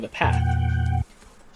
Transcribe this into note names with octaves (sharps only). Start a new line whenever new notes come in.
E2 A#2 F#5 G5